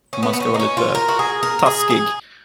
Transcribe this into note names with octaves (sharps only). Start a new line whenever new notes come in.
C#4
B3
B3
C#4
D#4
C#4
F4
A#4
F#4
G#4
A#4
G#4
G#4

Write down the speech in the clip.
om man ska vara lite taskig.